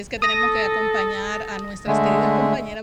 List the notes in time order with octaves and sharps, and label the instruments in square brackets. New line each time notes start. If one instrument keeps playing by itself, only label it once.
[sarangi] A4 [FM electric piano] D#6 A#6
[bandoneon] D3 G#3 A3 [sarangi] E5